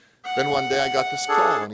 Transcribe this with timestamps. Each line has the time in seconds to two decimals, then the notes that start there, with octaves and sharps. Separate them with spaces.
0.25 F#5
1.29 D4 G#4 A4